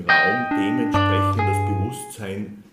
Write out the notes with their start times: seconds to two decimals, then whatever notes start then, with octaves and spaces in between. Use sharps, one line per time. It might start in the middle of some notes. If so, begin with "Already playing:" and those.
0.09 D#5 G5
0.51 D4
0.94 G2 D4 D5
1.39 G#4